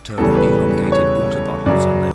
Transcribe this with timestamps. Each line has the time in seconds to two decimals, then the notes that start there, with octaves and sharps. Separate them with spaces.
0.18 E2 C#3 G3 C#4 A4
0.37 B4
0.92 C#5
1.66 F#2 C#3 F#3 D5